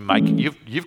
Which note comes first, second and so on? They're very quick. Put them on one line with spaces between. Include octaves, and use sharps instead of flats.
C#4 A3 G#3 E3